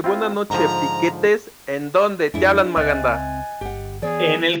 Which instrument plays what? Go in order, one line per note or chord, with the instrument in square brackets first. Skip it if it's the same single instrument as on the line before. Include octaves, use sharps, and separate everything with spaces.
[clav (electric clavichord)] C4 E4 F4
[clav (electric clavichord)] G#2 D3 F3 [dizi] A#5
[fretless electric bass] F2 [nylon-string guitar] D4 E4 G#4
[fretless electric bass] C#2 [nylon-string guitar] C4 E5 [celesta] D#5 F#6 A6 [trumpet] G#5
[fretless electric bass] G1 [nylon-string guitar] G4 F#5
[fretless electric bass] E3 B3 [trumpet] G#4 [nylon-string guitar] C#5 D5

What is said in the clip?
buena noche, piquetes. ¿En dónde? Te hablan, Maganda. En el